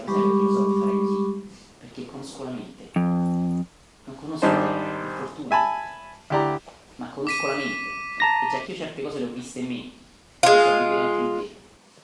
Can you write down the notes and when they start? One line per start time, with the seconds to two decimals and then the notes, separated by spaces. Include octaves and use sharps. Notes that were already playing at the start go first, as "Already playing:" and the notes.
0.07 G3 G#3 G4 B5 C#6 D6
2.96 F2
4.42 G#1 G3 D4 D#4 C5 A5
5.51 E5 G#5 A5 B5
6.30 D2 E4 G4 D5 A#5
7.27 D6 B6 D#7
8.20 A5 A#5 A#6
10.43 G#3 F4